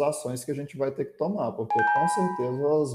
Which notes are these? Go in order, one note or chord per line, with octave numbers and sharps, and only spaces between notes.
G#5
G6
A#5
B5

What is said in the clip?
ações que a gente vai ter que tomar, porque com certeza elas